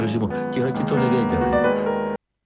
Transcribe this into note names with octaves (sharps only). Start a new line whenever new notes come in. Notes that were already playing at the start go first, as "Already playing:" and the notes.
Already playing: G#1 F#2 F3 G#3
B3
D#2 D#3 G#3 A#3
B3
A#3
B3
F#4
D5
D#2 D#3 G#3 B4
A#4